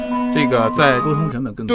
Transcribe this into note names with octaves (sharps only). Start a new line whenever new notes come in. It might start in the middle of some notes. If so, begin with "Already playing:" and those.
Already playing: B3 D#5
B5
B5
C6
G#3 D#6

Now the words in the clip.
这个在沟通成本更高。